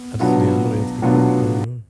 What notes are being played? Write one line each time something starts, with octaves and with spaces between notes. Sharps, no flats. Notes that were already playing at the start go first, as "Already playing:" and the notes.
Already playing: B3
B2 F#3 B3 D4 F4
B2 F#3 B3 D4 F4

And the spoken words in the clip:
Hattest du die andere jetzt geguckt, weil du